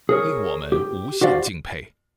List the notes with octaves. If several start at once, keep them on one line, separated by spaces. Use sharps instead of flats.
G#4 A#4 C#5
G4
F#4 G4 C5 D5 F5